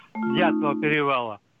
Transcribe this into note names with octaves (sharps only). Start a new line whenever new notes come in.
A3
F4
C#4
D#4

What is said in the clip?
Дятлова перевала?